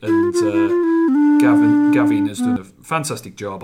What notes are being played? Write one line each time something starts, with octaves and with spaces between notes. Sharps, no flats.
E4
F4
F4
E4
E4
F4
E4
C4
D4
B3